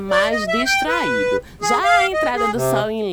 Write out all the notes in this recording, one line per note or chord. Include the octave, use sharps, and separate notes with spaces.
D5
D#5
E5
G5
B4
G#4
F5
D#5
G#4
C3